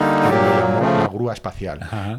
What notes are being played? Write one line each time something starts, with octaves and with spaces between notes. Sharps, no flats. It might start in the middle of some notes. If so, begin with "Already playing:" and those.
Already playing: D3 G3 A#3 D#4
F#4
A#2 F#3 A#3 G4
C#3 F3 A3